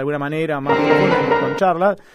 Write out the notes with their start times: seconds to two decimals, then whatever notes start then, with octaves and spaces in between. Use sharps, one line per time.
0.69 D3 G3 C4 A#4 A#5
0.90 A#4 A#5
1.11 B4 B5
1.31 A#4 A#5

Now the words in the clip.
alguna manera más profunda eh, con charlas.